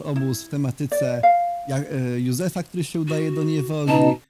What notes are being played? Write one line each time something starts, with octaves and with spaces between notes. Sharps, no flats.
E4
D5
F5
F#4
B2 D#4 A5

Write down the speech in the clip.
obóz w tematyce e, Józefa, który się udaje do niewoli,